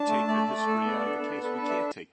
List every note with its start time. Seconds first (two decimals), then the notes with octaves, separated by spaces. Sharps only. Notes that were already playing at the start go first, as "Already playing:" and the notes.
Already playing: D4 A5
0.08 A3
0.28 A3 D5
0.47 A3
0.67 A4
0.85 B3
1.05 D4 A4
1.18 A4
1.24 B3
1.31 A4
1.44 A4 B4
1.57 B4
1.62 D4
1.69 E5